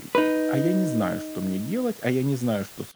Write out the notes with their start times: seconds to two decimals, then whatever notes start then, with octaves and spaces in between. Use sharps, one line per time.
0.15 D#4 B4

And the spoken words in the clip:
а я не знаю, что мне делать, а я не знаю, что с